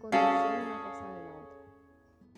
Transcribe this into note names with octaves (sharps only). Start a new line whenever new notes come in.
C#4 G#4 A4 F5